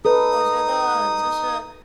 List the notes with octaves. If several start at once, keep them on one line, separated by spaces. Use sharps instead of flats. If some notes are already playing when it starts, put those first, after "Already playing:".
D#4 A4 B4 D#6